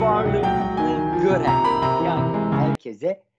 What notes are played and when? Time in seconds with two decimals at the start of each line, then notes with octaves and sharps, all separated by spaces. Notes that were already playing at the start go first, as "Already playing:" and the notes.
Already playing: C2 F#3 F#5
0.08 A#2
0.26 C2
0.43 F#3 G5
0.60 F#3
0.77 D#3 G#5
0.95 D#3
1.13 F3
1.30 C3
1.47 C3 A#5
1.64 A#3 B5
1.82 C3 A#5
1.99 E3
2.17 C3
2.34 G#3
2.52 C#3